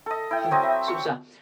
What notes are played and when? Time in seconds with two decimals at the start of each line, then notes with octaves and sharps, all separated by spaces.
0.06 A4 D#5
0.31 E4 G5
0.51 F#3 C4 D#5
0.63 E5
0.88 C#6